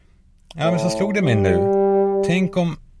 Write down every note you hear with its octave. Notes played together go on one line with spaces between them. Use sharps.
A2
G3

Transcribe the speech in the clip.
Ja men så slog det mig nu. Tänk om